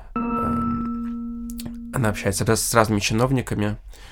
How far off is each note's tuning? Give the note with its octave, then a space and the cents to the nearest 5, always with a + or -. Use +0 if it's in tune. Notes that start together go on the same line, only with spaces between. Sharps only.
A#3 +15 E6 +0